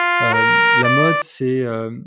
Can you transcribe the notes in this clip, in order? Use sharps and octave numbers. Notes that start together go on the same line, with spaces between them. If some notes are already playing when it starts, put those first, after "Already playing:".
Already playing: F4
A#4
D5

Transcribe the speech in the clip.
la mode, c'est